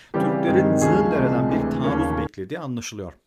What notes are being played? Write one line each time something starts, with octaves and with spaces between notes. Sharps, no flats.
C#3 E3 G3 C4 G4
G2 D#3 G#3 C4 D#4
D2 C#3 F3 G#3 C#4 G#4
C2 C3 F3 G#3 C4
D2 C3 E3
D#2 C#3 F3 A#3 C#4